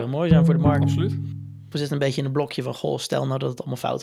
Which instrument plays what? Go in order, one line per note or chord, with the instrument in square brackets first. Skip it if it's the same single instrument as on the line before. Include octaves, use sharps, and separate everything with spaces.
[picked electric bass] E3
G#2 D3 C#4